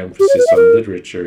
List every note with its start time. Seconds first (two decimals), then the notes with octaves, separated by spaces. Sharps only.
0.20 G4
0.29 C#5
0.38 B4
0.47 E5
0.56 A#4